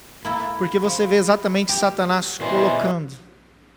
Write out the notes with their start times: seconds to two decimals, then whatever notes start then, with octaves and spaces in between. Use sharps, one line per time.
0.25 A#3 E4 A4 B5
0.84 F3
1.69 G4
2.40 B2 E3 A#4 C5 D5 D#5 G#5